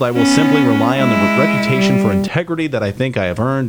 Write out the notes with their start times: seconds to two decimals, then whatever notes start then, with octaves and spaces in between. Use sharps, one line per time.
0.15 B3 C#4
0.98 G#3 E4
1.75 G3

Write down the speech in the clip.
I will simply rely on the reputation for integrity that I think I have earned